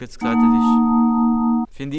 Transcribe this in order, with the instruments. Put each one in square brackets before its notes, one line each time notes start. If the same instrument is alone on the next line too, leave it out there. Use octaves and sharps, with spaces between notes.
[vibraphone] A#3 D#4 F#5 A5 A#5 D#6